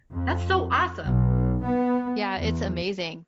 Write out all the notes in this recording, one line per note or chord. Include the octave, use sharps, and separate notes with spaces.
F2
B1
B3
E2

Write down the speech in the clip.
That's so awesome. Yeah, it's amazing.